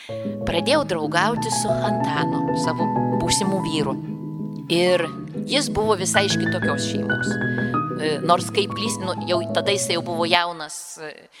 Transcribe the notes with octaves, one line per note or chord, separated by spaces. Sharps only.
A2 C#5
G#3 B3
A2 C#5
G#3 B3 G#5
D#3
A3
D#3
A3
B2 A5
A3 G#5
B2 E5
A3 G#5
C#3 A5
E3 B3 A5
C#3 A5
E3 B3 A5
B2 B5
G#3 B3 A5
B2 G#5
G#3 B3 A5
C#3 A5
E3 G#3 A5
C#3 B5
E3 G#3
D#3
G#3 B3
D#3
G#3 B3
C#3
F#3 A3
C#3 C#6
F#3 A3 D#6
D#3
G#3 B3
D#3
G#3 B3
A2
E3 A3
A2 F#6
E3 A3 G#6
A2 A6
G#3 B3 G#6
A2
G#3 B3
B2 F#6
F#6
G#3 B3 G#6
B2 G#6
G#3 B3 G#6
D#3 D#6
F#3 B3
D#3
F#3 B3
A2
G#3 B3
A2 C#6
G#3 B3 B5
A2 A5
G#3 B3 G#5
A2 E5
G#3 B3 C#5
B2 C#5
A3
B2
A3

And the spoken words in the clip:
pradėjau draugauti su Antanu, savo būsimų vyrų. Ir jis buvo visai iš kitokios šeimos. E, nors kaip, nu, jau tada jis jau buvo jaunas e,